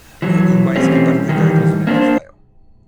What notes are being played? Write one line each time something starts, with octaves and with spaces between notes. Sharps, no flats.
E3 F#3
E3 G3 A3 C4 C#4
D#3 E3 G3
A#3 D4 B4 C5